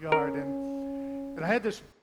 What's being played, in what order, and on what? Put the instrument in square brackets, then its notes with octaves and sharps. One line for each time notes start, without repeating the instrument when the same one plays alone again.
[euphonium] C#4 [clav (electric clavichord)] A#4